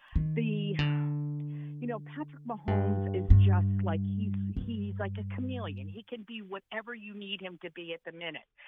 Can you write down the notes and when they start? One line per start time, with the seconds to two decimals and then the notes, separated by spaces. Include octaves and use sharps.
0.16 D#3
0.79 D3
2.68 G2
3.30 G2
4.57 G2